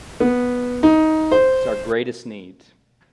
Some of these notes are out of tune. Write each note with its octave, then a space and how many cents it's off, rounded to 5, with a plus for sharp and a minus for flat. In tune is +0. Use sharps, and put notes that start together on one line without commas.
B3 -5
D#4 +15
C5 -5